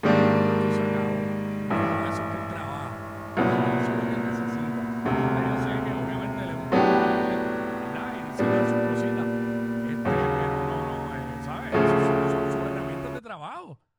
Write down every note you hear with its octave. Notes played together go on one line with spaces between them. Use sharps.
G#2 D#3 G3 A#3 D4
A1 G2 E3
C2 A#2 F#3 B3
E1 D2 C3
A2 F#3 B3 D4 G4
A#2 G3 B3 D4
D#2 C#3 F#3
D2 C#3 F3 A3 C#4